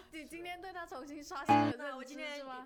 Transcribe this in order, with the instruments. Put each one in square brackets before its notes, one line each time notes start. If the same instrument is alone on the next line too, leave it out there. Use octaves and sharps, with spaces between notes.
[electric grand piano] A2 D4 [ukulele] G#5